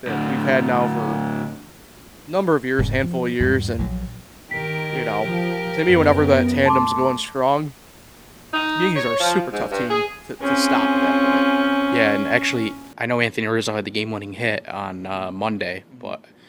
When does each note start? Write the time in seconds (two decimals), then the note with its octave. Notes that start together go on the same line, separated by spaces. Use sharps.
0.08 A2 D3
2.78 E1 G#2 C#3
3.04 F3
3.40 E2 G#2 G3
3.78 A#1 F#3
4.51 D#3 G4 A#4 B6
5.21 F3
5.87 F#2 B3
6.66 A3 A5 C6 D6
8.54 D#4
8.96 C#5
9.19 F3
9.53 G#2
9.71 G2
9.90 G#4
10.42 C4 C#4 F4 G#4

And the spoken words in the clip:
that we've had now for a number of years, handful of years, and you know, to me, whenever that tandem's going strong, Yankees are a super tough team to, to stop at that point. Yeah, and actually, I know Anthony Rizzo had the game-winning hit on uh, Monday, but